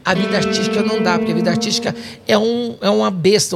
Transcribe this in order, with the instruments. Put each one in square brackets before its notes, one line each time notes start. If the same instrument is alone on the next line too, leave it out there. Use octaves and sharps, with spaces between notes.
[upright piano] G3 [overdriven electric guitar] A3 [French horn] A#3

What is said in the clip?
A vida artística não dá, porque a vida artística é, um, é uma besta.